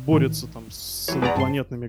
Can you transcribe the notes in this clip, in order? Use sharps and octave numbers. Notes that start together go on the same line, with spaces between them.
A2 D#3 E3
E3 F#3 C#5
E2 B4 D5 F#5 A#5
G2 C4 A5 C6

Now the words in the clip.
борется там с инопланетными